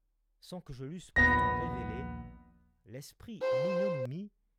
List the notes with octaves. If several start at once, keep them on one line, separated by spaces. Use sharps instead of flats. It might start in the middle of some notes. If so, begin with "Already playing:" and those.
A#1 D#2 B3 A#6
C5